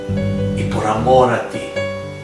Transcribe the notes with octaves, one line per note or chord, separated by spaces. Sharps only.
G#1 G2
D#2